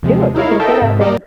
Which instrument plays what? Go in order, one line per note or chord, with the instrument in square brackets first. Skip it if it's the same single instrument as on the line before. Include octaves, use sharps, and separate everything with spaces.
[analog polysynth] D#2 C3 F3 G#3
D#4 E4 A#4 C#5 F5
A4 A#4 D#5 E5 G5 A5
G#2 C3
G3 A#3 G4 A#4 D5 D#5